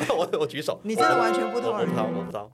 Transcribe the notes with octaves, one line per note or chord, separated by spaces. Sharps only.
F4 C5 C#5 F#5 E6 F6
F3 G3 B3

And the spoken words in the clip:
我我举手。你真的完全不掏耳朵？我不掏。